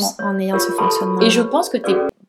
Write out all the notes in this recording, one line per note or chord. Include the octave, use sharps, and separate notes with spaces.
C#5
F4 G4 A#4 C#5
G4 A4 B4 A5 B5 C6
G4 B4 C#5
C#4 F#4 G#4 A4 B4 D5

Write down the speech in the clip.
en, ayant ce fonctionnement. Et je pense que tu